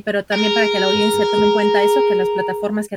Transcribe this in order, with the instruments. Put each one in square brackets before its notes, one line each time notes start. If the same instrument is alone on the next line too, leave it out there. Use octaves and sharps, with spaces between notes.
[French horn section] G#4 [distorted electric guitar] A#4